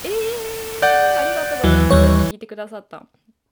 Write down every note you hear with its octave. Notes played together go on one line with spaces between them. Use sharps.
D5 F#5 G6
D#2 E3 F#3
D#2 G3 C#5